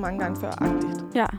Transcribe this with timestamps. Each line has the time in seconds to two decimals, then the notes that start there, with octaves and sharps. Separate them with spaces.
0.18 G2
0.61 D3 F3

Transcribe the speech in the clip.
mange gange før-agtigt. Ja.